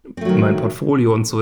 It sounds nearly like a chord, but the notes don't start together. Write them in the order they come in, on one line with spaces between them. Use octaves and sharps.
C4 A3 F#3 D#3